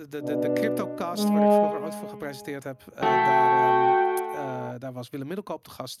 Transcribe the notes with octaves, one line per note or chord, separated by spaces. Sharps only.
B2 D4
G#3
A3 F#4 G5